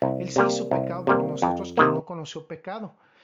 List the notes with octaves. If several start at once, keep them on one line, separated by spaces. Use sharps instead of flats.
C2
C3 G3 A#3
C2
C3 G3 A#3
F2
C3 D#3 A#3